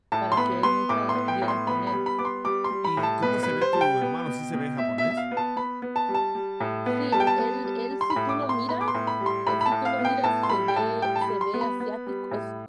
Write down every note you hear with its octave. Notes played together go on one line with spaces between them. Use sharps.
A2 A5
C6
B3 B5
B3 C6
A2 D6
C6
B3
G5
A2
C6
B3 B5
B5
G3
B5
B3 D6
C6
G3 D6
C6
G3
B5
A2
A5
B2 B4
B4
G3
C5
G3 A5
G5
B3
B2
B2
B2 E5
E5
B2
E5
F5
B3
A5
B3 B5
B3
A5
G3
A5
G3
A2
B3
G3 A5
G5
A5
B3
G3
G3
C6
B5
A2
D6
A2
C6
B3 B5
D6
C6
A2
B5
G3
C6
A2 B5
B5
A5
A2
F5
B3
G5
A2 A5
C6
G3 B5
G5
A2 A5
G3 G5
A5
B5
G3
C6
B3
B5
B3
G3
A2